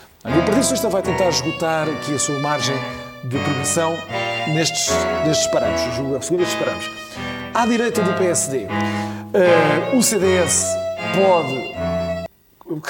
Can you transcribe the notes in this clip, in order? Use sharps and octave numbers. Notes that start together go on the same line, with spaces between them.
E2 C3 F3 G#3 E4
E2 B2 F#3 A#4
C#5
B2 F#3 D5
B2 G#3
G2 D3 F#3 D#5
A#2 G3 F5
E2 C#3 F#3 E5
E2 C#3 E3
A2 E3 G#3 D#5
E2 B2 G3
D#5
G#2 F3 G#3 E5
G#2 E3 G#3
A#2 F3 G#3 C5
C#5
F#2 C#3 F#3 D#5
E5
A2 F3 G#3 F5
F2 D3 F#3 E5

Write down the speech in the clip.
O Partido Socialista vai tentar esgotar aqui a sua margem de progressão nestes, nestes parâmetros, segundo estes parâmetros. À direita do PSD, eh, o CDS pode, que